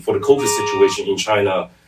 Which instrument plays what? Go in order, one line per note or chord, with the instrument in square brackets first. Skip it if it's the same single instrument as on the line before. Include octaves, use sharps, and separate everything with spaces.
[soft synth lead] G#4
[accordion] A#5 D6 D#6